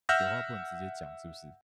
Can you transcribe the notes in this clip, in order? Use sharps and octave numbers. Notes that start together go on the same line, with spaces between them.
E5 F#5 E6 F6 G6 A#6